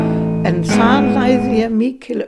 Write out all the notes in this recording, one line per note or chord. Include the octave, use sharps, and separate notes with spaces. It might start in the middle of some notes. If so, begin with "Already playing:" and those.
Already playing: A2 E3 A3 D#4
A2 G#3 B3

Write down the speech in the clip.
En það læði ég mikil